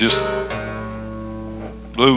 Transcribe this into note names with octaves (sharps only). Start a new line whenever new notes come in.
C3 D#3 G#3 A4
A2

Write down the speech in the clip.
just blew